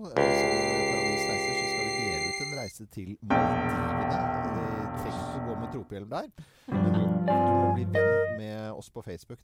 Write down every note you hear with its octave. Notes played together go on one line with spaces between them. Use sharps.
C#2 G4 C7
E1 A#1 G5
G2 B2 F3 G3 D4
C4 F4 D5 G#5
A#4 D#5